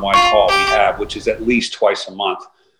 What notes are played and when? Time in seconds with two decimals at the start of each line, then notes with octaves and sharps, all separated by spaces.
0.14 F4 C#6
0.48 G4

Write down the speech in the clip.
wide call we have, which is at least twice a month.